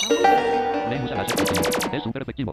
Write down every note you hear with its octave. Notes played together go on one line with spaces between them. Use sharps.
D4 A#4
G4
B3
A#4
B3
D4
B3
E3
D4 B4
E3
F#3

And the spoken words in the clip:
Está muy feo. Lane usa láser continuo. Es súper efectivo.